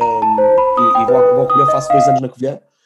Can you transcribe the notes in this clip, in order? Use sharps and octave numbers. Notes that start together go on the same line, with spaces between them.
A#5
A5
C5
B5
D#6
G5
B4
D#6
D#5
F5